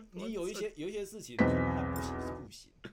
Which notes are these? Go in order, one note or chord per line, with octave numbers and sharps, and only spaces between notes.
B1 E2 C4 D#4 B4 B6